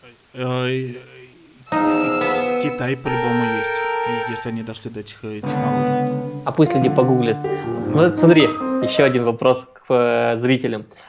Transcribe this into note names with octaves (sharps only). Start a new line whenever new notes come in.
E2 F3 D#4 F5 E6
B3
A4 A#4 G5 A#5
C#2 D3 B3
F4
D3
G4
A#2
G#2
D#4
D#6
C4
D#5
E6